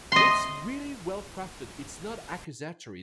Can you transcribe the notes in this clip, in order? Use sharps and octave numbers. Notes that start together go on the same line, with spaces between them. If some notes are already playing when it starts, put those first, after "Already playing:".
D#5 C6